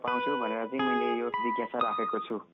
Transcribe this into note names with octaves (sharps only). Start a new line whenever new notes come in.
B4
G#4
B5
D#6